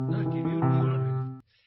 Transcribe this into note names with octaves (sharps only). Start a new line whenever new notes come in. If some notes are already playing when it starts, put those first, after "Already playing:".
Already playing: C3
E3
E3
E3
C3
C3